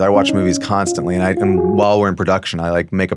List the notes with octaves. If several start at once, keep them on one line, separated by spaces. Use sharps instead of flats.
C#4
D#4
F4
F4
F#4
G#4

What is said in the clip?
I watch movies constantly, and I and while we're in production, I like make a